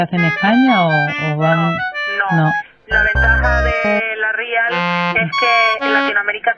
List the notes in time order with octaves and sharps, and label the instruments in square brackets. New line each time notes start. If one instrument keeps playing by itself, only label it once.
[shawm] G#4
D5
G5
C#6
G5
D4
E5
F#5
D5
G#5
G#5
[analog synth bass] A1 [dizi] G6
[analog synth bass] C2 [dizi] G6
[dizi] D#5
[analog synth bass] G#3
[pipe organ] F3
C#6
C#4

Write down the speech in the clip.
hace en España o, van... No, no, La ventaja de la Real es que Latinoamérica